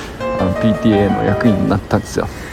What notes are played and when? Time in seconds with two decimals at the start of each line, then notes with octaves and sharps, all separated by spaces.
0.20 A#2 C5
0.39 D5
0.56 A3 D#5
0.75 D#5
0.92 A2 G5
1.09 F#5
1.28 G3 D#5
1.46 D5